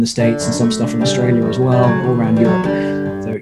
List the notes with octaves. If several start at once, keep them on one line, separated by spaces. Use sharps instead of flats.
D3 D4
F#2
F#2 A3
D3
C#3 G3
E3
F#2
F#2
G3
C#3 F#3
E3
E2
G3
E2 F#3
D3 G3
G2
G2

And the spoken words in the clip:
the States, and some stuff in Australia as well, and all around Europe. So